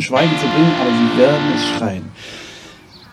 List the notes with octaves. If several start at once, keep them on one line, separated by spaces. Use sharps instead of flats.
D4 F4